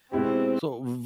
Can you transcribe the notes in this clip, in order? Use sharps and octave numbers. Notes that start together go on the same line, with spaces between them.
B2 G#3 B3 C4 E4 G4